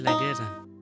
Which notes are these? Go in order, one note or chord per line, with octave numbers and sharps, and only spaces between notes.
D#4